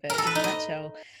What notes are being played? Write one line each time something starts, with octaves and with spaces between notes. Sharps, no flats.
A#4
A4
B4
D#4
D#5